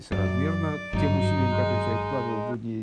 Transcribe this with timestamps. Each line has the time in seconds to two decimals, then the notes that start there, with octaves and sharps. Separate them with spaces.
0.12 F#2 D5 D6
0.93 G#1 G2 F#3 D#4
1.51 G#3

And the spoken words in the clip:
соразмерно тем усилиям, которые человек вкладывал в будние